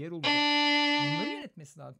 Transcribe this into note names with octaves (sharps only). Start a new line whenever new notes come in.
D4